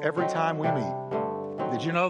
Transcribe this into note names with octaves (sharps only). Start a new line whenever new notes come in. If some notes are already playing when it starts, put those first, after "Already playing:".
Already playing: D3
F#3 C4 D#4
C3 G3 D4 A4
G2 D3 A3
D#3 F#3 C4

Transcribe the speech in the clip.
every time we meet. Did you know